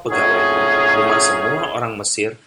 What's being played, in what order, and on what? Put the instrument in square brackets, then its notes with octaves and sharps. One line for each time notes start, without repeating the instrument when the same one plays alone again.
[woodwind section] F2 A2 F#3 C#4 D#4 G#4